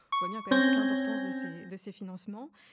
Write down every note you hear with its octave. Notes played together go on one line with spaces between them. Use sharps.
C#6
C4 C#4 G6 G#6 A#6